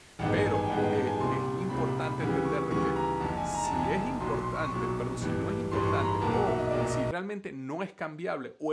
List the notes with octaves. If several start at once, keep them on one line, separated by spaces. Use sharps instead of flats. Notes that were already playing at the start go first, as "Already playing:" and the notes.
A1 G2 D#3 G#3 B3 F#5
G#5
G#5
G5
A1 G2 D#3 G#3 B3 F#5
G5
A5
G#5
C2 A#2 G3 C4 C6
C2 A#2 G3 C4 B5
B5
B5
D2 C#3 E3 G3
C#6
D2 C#3 E3 G3 C#6
A#5
F#1 F2 D3 A5
G#5
A#5
A5
F#1 F2 D3 G#5
A5
B1 A#2 F#3 C6
C6
C#6
B1 A#2 F#3 C#6
A1 G2 E3 G3
A1 G2 E3 G3 C6
C#6
C6
A#5
B5
B1 A#2 F#3 A#3 A5
F#5
E5
D#5
B1 A#2 F#3 A#3 D5
D#5